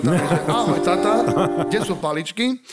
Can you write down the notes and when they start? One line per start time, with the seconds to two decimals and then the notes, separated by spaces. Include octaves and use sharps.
0.14 D3 D#3 F#3 G3 B3 C4
0.43 D4 F4 G4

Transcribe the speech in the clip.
Tam je, že ahoj tata, kde sú paličky?